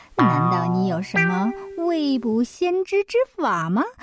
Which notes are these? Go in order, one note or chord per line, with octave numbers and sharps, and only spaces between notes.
B2
G4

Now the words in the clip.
难道你有什么未卜先知之法吗？